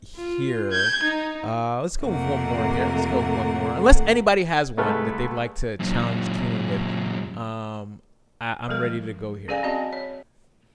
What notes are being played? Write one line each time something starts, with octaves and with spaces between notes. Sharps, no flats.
F4
G6 G#6
D#4
F2 C3 A3 A#3 F#5
C2 G#3 A3 B4 F6
F#2 A#2
F3 G3 G#3 A4 A#4
C#4 G#4 A4 D5 F5 G#5
C4 C#4 F#4 D#5 G#5 A5
C#5